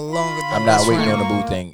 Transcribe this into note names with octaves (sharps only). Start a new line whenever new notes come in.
F4 B5
C#5
A3 A#3 C#6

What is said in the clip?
longer. I'm not waiting friend. on the boo thing.